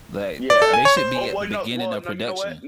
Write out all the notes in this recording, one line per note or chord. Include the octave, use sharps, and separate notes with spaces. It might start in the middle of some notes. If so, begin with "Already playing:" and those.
D5
A4
G#5
C#5
C5